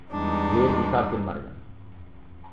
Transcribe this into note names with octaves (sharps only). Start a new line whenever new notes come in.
E2 G3 G#3 D4 D#4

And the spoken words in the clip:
He Isa bin Maryam.